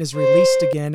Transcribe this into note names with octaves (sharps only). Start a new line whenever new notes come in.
C5